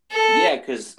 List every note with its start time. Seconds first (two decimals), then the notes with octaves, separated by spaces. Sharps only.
0.12 A4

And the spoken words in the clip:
yeah, because